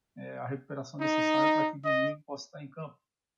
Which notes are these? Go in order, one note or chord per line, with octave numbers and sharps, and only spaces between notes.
D#4
D#5